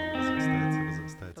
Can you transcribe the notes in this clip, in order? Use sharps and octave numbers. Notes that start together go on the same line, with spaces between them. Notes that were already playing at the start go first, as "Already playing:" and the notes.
Already playing: D#4
C4
D#3